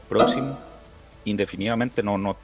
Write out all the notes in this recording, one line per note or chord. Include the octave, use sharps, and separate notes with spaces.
A#3 B3 D4 E4 D#5 D#6